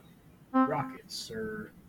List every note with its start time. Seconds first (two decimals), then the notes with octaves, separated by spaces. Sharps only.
0.54 C4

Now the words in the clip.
Rockets or